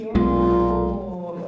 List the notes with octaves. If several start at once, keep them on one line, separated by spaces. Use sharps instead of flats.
B1 A#2 G#3 F4